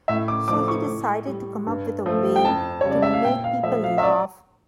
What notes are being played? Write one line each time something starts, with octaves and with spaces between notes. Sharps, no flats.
A2 E5
D6
F3 A3 D6
C#6
A2
G3
G2
F3 A3
G5
F2 A5
C#3 G3 C#5
D5
E5
F5
A#2 G5
F5
F3 A3 E5
F5
E5
D5